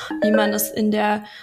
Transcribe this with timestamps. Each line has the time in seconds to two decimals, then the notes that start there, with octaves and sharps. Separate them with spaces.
0.10 D#4
0.22 D#5
0.34 C#5
0.45 E5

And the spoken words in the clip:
wie man es in der